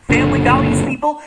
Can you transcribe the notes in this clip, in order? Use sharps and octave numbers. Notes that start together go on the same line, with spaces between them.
F#1 A#2 D3 D4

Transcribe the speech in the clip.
Family values people.